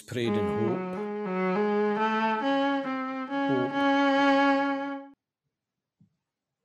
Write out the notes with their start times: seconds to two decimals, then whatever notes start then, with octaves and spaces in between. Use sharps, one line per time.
0.25 G#3
0.68 F#3
0.96 G#3
1.26 F#3
1.55 G#3
1.98 A3
2.43 C#4
2.87 C4
3.30 C#4
3.73 C#4